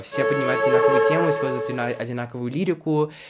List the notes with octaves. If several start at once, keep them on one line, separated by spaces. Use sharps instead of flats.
A4 C#5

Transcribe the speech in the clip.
Все поднимают одинаковые темы, используют одинаковую лирику